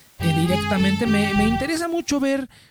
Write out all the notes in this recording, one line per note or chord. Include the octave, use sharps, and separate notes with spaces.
F#2 D#3 G#3 C#4 G4
F#2 D#3 G#3 C#4 G#4
F#2 D#3 G#3 C#4 A4
F#2 D#3 G#3 C#4 G4
E1 E2 C#3 F#3